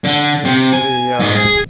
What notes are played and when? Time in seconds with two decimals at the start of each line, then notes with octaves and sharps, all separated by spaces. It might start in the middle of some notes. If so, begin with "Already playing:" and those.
0.04 D3
0.45 C3
0.73 G#5
1.20 G#2
1.35 G#4